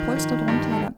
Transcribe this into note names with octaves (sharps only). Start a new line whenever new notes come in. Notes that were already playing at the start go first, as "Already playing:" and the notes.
Already playing: D#3 F3
D#3
G2
A4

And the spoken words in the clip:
Polster drunter,